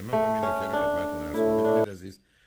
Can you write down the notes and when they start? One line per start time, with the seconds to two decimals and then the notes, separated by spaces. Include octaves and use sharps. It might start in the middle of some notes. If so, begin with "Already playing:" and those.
0.13 A3
0.43 C#4
0.73 D4
1.34 A2 E4
1.65 D4